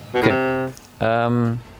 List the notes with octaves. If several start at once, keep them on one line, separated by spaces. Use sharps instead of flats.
B2
A2
C3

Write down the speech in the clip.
Okay. Ähm,